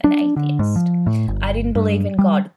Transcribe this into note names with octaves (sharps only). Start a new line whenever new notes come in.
D4
D3
G#2
F3
A2
G1
G2
G3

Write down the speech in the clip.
an atheist. I didn't believe in God.